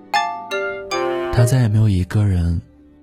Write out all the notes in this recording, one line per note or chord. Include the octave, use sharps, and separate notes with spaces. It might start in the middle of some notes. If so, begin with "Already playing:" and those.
F5 G#5 A5 D6 A6
G4 D5 F5
C3 F4 G5 D6
G4 D#5